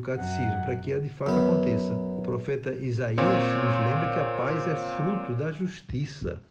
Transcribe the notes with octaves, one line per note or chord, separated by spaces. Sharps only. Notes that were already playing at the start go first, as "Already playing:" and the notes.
F#2 F#5
F#2 B3
A#2 C4 C#5